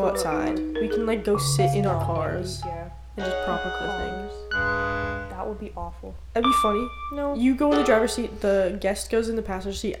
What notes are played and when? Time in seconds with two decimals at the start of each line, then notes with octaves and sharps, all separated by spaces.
0.15 B4
0.32 D#4
0.75 A#4
0.90 G#4
1.35 C#3
1.59 F5
1.89 G2
2.01 G#5
2.16 E5
2.62 G#5
3.19 D#4 G#4 C#5 F#5
4.51 G2 G#3 F#6
6.44 D6
7.71 G#4 A4 D5 F#5 A5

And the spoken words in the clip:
Go outside. We can like go sit in our cars Yeah. and just prop up the thing. That would be awful. That'd be funny. No. You go in the driver's seat, the guest goes in the passenger seat,